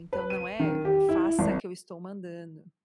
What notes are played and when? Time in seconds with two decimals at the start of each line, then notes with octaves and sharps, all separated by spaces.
0.13 B4
0.30 D#7
0.60 D#3
0.85 G4
1.09 E4
1.39 G#1